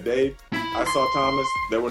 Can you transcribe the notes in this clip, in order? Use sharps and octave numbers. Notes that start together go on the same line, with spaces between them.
E4
C6